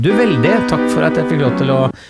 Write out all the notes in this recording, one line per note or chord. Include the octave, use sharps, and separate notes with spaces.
B3 D#4 G4 B4
B3 D#4 G4 B4
B3 D#4 G4 B4
B3 D#4 G4 B4
F#3 A3 C#4 F4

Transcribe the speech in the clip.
Du, veldig. Takk for at jeg fikk lov til å